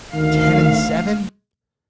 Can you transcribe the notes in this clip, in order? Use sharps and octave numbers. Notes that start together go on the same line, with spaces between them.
D2 D#3 F5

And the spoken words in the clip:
ten and seven,